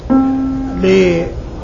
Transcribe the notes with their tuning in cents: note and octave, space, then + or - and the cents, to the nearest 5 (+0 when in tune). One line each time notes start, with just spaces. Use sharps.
C4 +30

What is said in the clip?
ل